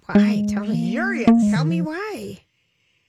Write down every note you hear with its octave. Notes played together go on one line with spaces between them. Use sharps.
G#3
A#3
A#3
G#3
D#3
F3